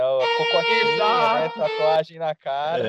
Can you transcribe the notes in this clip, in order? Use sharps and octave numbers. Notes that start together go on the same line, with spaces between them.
A#4
A4